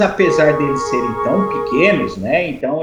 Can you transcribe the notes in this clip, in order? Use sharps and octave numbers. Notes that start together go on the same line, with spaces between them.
G#4 A#4 C#6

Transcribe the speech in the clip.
apesar deles serem tão pequenos, né, então